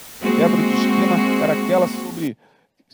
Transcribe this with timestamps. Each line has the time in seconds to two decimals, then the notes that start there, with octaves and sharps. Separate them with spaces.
0.22 G#3 A#3 C4 F#4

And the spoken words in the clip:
pedra de esquina era aquela sobre